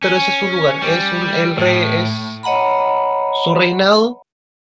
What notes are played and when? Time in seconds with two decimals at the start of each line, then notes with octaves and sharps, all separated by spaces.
0.03 C#4
0.82 G3
1.58 A2
2.43 C#5 D#5 F#5 A#5 B5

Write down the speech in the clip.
pero ese es su lugar, es un, el rey, es su reinado,